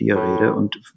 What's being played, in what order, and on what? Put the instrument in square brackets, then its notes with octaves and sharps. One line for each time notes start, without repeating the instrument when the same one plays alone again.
[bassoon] A2